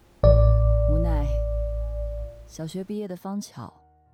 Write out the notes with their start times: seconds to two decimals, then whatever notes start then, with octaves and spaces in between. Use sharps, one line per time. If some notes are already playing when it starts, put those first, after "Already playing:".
0.23 A1 D5